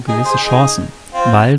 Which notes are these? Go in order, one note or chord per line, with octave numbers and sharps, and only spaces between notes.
D#4 G#4
G#4 C5
D#4 G#4
C4 F4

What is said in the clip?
gewisse Chancen, weil